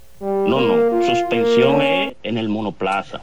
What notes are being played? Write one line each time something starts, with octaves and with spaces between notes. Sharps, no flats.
G3
A#3
F4
A#3
C#4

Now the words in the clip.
No, no, suspensión es en el monoplaza.